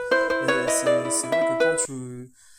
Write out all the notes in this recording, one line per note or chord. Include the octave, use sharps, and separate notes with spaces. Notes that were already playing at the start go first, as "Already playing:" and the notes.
Already playing: B4
E4 C5
E4 C5
B4 C#5
E4 D#5
G#4 D5
E4
E4
E5
E4
B4